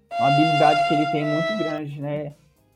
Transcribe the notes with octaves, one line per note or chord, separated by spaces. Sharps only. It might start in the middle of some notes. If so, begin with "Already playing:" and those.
F5
E5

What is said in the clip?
uma habilidade que ele tem muito grande, né?